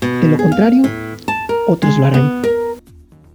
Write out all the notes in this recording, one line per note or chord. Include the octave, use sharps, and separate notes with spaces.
B2
G#4
F5
A2
A5
A#4
G#3
B3
A#4